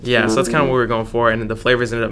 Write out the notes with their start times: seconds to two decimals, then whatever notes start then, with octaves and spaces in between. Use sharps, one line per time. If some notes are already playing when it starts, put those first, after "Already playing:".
0.17 A#2
0.27 A2
0.36 F#3
0.46 A#2
0.56 F2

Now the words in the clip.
Yeah, so that's kind of what we were going for, and the flavors ended up